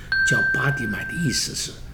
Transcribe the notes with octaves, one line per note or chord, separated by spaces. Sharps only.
G6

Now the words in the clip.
叫巴迪买的意思是，